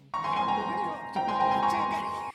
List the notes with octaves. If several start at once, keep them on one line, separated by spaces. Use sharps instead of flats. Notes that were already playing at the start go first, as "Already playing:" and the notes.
A#5 C#6
G#5 C6
G#5 C6
G5 A#5
G5 A#5
G#5 C6
G5 A#5
G#5 C6
A#5 C#6
G#5 C6